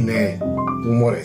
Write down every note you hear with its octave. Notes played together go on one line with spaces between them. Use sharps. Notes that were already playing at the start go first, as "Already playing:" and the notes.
Already playing: G2 F3
D5
F2 C3 G3 D#5
C6
D6